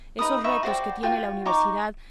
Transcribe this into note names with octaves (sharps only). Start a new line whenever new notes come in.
D#4 B4 D#6
D#4 B4 E5 C#6
F#4 C5 D5 G5
F4 F#4 G5
D#4 A#5 C#6 D6